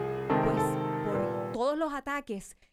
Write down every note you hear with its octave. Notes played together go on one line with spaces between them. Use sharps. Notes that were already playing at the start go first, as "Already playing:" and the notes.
Already playing: C2 C3 F3 G#4
C3 D#3 G#3 C4 A4
A#4
A4
A#2 G3 B3